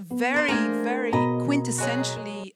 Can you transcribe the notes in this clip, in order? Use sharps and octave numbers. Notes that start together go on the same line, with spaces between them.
B3
A#4 C5 F5
A3 A#3 D4 G#4 A#4 G#6
B2 D#5 A#5 B5
F#3 G#3 F#4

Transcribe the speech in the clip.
very, very quintessentially